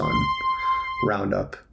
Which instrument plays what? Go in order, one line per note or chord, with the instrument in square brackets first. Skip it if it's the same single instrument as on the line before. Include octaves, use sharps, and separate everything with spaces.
[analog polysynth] C6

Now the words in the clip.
on roundup